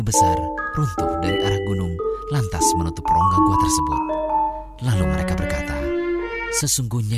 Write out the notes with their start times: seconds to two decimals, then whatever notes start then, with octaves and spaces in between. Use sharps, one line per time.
0.14 D#4 A#4 C5 D5 A5
0.58 D#6 G#6
0.98 E4 G#4 D5 G5 E6
1.26 D4 E4 G4 B4 B6 F#7
1.99 A4 D#6
2.58 D4 E4 G#4 A5
3.05 A5
3.21 C#6
3.37 D#4
3.54 B5
3.92 A#5
4.09 D#5
4.29 A5
4.92 F#3
5.39 D4
5.78 F4
6.22 A#4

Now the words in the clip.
besar runtuh dari arah gunung lantas menutup rongga gua tersebut. Lalu mereka berkata, Sesungguhnya